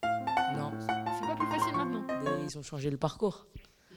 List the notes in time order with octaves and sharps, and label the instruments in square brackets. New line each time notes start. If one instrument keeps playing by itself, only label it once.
[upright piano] A2 [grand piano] F5
[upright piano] C4
[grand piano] A5
[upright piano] C4 [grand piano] F#5
[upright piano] A2
A2
[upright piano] A2 [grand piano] F#5
[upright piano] F4 [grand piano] A5
[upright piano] A2 [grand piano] A#5
[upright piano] A2 [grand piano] C6
[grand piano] A#5
[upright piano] A2 [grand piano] C6
[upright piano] F3 [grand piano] C#6
[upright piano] C4
[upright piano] C4 [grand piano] D#5
[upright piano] F3 [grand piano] C#5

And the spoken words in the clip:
Non, C'est pas plus facile maintenant? Mais ils ont changé le parcours.